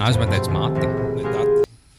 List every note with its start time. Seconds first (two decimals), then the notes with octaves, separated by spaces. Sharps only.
0.09 F2 A2 D3 B3
0.26 G2 B2 F3 A3 C4
0.47 C2 D#3 A3
0.75 A#1 A2 G#3 A#6
0.97 B2
1.23 G#3 B3 F4 G4 G#4 A#4